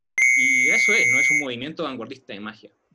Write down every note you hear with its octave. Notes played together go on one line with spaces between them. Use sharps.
C7 C#7